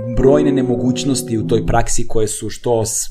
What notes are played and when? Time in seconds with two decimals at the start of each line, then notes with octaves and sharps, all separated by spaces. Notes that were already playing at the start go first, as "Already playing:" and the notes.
Already playing: C5
0.16 B2 F#3 B3
0.78 D#3 F#3 B3 C5
1.40 C3 E3 B3